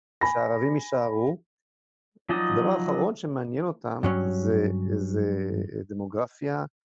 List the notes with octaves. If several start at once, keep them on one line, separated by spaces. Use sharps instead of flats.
G#5 B5 A#6
F3 F#3 D#4 D5 D#5
G2 F#3 C#4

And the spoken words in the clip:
ושהערבים יישארו. הדבר האחרון שמעניין אותם זה, זה דמוגרפיה,